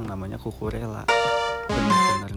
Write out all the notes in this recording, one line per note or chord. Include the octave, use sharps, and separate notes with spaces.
A#4 D5 F5 A#5
G#3 C#4
F#3 C5 A6 C7